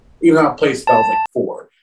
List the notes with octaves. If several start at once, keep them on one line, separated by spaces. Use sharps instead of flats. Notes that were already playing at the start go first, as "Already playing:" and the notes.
A5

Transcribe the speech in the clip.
even though I played since I was like four.